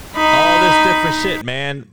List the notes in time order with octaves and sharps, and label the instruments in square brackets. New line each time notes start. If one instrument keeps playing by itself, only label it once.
[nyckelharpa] D#4 B5